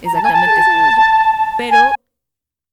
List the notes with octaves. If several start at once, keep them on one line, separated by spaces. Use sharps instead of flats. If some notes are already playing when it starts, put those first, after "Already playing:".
A#5
A5
G#5
A5
G#5